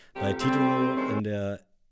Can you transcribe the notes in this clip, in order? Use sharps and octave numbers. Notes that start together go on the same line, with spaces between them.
C3 F3 A3 G4
G3 A3 C4
D#3 G#3 C4 C#4